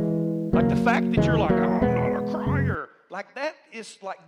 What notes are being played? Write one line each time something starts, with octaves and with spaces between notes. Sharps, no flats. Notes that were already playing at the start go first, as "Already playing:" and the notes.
Already playing: E3 G#3
D#2 C#3 F#3 A#3
D#2 C#3 E3 G#3
F#3 A#3
E2 B2 G#3 B3
F#2 C#3